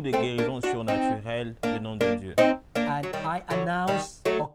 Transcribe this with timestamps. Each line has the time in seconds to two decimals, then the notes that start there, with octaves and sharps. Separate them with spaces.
0.13 A3 C4
0.38 A#3 D4
0.63 D4 F#4
0.88 C4 D#4
1.63 A#3 D4
2.01 A#3 D4
2.38 C4 D#4
2.75 A#3 D4
3.03 F#3
3.13 D#3 G3
3.50 D3 F#3
3.87 D#3 G3
4.25 F#3 A3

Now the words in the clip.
de guérisons surnaturelles venant de Dieu. And I announce or